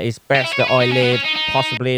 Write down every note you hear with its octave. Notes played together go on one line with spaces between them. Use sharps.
G4
E4
C#5
B4
C#5
D#4
C#4
B3
C#4
D#4
D#4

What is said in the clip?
it's best that I live possibly